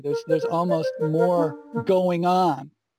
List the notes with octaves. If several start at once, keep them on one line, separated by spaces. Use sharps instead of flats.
A#4
C5
A#4
D5
C5
A#4
A#4
D4
A#3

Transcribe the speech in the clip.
There's, there's almost more going on